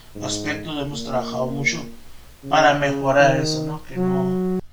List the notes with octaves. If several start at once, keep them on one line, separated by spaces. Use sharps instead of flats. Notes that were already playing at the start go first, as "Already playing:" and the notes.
G#2
A#2
C#3
C#3
D#3
F#3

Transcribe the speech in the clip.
aspectos hemos trabajado mucho para mejorar eso, ¿no? Que no